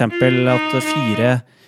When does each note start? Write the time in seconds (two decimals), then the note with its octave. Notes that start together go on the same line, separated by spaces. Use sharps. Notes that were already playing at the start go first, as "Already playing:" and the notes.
0.11 F4
0.47 D#4
0.83 D#4